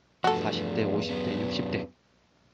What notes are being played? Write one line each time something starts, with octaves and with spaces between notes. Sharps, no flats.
E2 G2 F3 A3 F#4 A4
F#3 B3 C#4